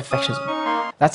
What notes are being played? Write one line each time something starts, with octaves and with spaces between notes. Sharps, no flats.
C#4 D#6
F6
C#4
D#6
D#4 C#6
A#3 C6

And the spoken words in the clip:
perfectionism. That